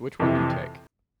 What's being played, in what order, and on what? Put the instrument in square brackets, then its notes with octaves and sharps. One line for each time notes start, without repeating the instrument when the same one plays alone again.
[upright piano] F2 C3 E3